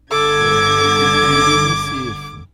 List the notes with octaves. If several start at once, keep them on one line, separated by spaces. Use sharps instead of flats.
G1 D3 A4 D6 G#6